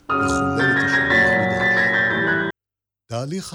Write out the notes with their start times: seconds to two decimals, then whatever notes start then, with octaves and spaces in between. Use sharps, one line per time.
0.09 C#3 F#3 D#6 F6
0.59 G6 A6
0.76 G#6 A#6
0.93 G#6 A#6
1.10 A#2 F#3 A6 B6
1.60 A6 B6
1.77 G#6 A#6
1.94 G6 A6
2.10 A2 E3 G3 G6 A6
2.27 F#6 G#6